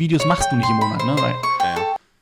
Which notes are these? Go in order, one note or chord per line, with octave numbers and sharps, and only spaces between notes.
C#5
G5
C6
B5
C5
C5
C#6
G5
A4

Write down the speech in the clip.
Videos machst du nicht im Monat. Ne? Ja, ja.